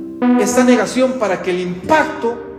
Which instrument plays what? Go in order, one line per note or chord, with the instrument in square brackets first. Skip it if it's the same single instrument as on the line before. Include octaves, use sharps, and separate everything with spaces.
[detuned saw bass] B3